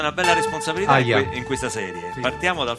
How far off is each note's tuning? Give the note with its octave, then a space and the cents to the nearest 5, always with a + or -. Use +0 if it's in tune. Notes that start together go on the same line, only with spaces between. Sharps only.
A4 +25 A5 +0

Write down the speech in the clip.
una bella responsabilità in, que- in questa serie. Sì. Partiamo dal